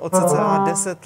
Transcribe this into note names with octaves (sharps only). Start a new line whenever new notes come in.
F#3
F3
D3
G#3
G3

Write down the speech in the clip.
od cca 10